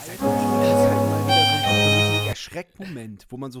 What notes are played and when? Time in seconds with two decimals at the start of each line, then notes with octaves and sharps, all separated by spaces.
0.19 G#2 B3 C#4
1.29 G5
1.65 G#2 D#5